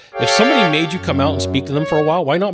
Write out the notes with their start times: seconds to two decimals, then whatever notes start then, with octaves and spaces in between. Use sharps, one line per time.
0.14 G4 A4 C#5 F5 G5
0.93 F#2
1.73 C#5